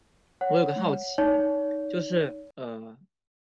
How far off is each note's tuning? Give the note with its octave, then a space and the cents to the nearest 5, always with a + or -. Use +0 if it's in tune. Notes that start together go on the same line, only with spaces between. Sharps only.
C#5 +0 F#5 +0
D#4 +0 C#5 +35